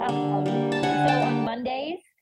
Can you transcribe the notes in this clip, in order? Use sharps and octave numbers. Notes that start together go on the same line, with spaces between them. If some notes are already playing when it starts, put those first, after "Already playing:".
Already playing: G3 A#3
D3
G3 A#3
A5
D3 F#5 G#5
G5 A5
G3 A#3